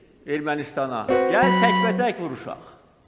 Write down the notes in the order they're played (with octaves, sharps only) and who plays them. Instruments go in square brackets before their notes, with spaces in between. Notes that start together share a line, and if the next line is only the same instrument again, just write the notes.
[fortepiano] C4 F#4 B4
[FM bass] F#3 [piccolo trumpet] B5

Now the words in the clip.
Ermənistana, gəl təkbətək vuruşaq.